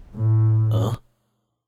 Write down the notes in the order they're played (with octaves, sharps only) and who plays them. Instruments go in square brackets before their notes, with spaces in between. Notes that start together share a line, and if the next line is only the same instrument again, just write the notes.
[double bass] A2